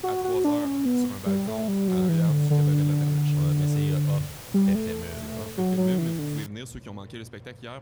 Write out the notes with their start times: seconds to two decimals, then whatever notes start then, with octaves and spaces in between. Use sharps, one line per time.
0.03 F#4
0.24 F#4
0.44 D4
0.65 C#4
0.85 B3
1.26 G3
1.47 A3
1.68 G3
1.88 F#3
2.09 E3
2.29 D3
2.50 D3
4.54 G3
4.75 A3
5.58 F#3
5.77 F#3
5.98 E3
6.19 D3